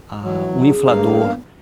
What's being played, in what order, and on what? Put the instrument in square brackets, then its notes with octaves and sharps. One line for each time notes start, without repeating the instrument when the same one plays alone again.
[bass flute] E3 [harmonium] F#3
[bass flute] G#4
[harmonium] G2 A#3 F5
[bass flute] B3